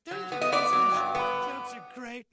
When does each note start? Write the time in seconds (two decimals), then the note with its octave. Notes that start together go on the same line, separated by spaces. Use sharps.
0.11 F#3
0.32 B3
0.41 D#5
0.52 B3 D5
0.73 F#3
0.94 G2
1.15 B3